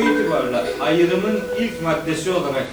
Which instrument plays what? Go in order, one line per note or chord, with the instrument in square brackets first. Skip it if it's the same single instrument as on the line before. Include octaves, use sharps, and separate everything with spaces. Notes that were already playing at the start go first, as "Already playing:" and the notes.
[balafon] D4 A4 [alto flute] B4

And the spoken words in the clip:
itibarla ayrımın ilk maddesi olarak